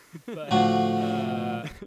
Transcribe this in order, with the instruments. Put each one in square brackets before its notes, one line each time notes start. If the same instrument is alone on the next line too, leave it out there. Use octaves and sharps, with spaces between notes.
[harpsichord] A2 D3 F3 D4 F#4